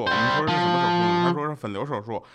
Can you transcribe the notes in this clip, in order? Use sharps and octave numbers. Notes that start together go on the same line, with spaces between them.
G3 C5
F3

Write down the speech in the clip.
我们说是什么手术呢？他说是粉瘤手术。